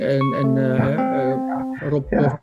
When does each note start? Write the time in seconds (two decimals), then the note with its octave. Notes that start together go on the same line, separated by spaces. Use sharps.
0.21 C#6
0.44 A3
0.98 C4